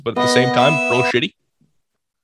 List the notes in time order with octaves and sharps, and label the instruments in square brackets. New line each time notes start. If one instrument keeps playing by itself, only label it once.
[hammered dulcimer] B3 [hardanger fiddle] D#5
[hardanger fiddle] E5